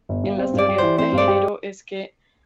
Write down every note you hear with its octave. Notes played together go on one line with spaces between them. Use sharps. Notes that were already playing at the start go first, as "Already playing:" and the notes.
G1
G2
C4
G2 D5
G4
E3 C5
C4 C5
G2
D5
G4